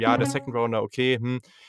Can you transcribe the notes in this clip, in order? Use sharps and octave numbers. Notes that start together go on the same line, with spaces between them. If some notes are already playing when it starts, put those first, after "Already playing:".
C4
D4
C3
C#4